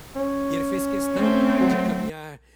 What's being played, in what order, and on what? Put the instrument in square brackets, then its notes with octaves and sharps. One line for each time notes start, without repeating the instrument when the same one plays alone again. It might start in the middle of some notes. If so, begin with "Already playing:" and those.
[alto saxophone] C#4
[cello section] A3 C4
[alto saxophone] F#3